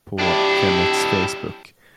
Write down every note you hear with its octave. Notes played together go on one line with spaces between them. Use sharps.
D4 E4 G4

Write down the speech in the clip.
på Kennets Facebook